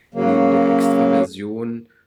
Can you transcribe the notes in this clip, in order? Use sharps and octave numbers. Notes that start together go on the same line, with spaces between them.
C#3 F#3 A#3